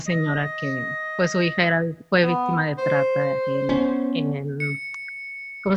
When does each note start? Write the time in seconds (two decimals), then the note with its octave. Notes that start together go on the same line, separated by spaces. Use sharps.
0.06 D#5
2.22 B3
2.78 C5
3.69 B3 C#4
4.60 C#7